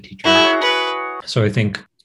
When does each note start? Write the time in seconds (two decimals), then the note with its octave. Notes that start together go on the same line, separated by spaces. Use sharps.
0.24 E4 F#4
0.35 G#4
0.44 C#5
0.53 F#5
0.62 B4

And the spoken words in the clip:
teacher. So I think,